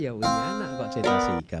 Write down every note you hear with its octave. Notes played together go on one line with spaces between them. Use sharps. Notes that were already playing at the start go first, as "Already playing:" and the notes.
C4 F5
B3 A#4 D5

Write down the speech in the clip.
ya winyana kok cetasika